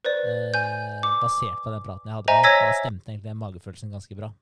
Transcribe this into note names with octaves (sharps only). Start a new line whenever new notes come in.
B4 C5 D5
G#5 G6
D6
C5 D#5 E5 G#5 A#5
C#5 G#5 E6 G#6 A#6 B6